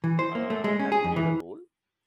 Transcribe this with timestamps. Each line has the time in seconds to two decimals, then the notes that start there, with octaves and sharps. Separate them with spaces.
0.04 E3
0.19 C5
0.35 A#3
0.50 A3
0.64 G#3
0.79 C#4
0.92 G#4
1.04 F2
1.16 E3